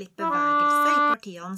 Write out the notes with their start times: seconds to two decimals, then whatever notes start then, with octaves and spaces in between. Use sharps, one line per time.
0.20 E4
0.31 D4